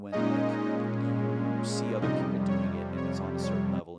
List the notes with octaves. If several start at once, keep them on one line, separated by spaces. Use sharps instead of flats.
A#2 G#3 C#4 D#4 D#5
F2 C3 G3 D#4 D#5
C#5
C#5
C#5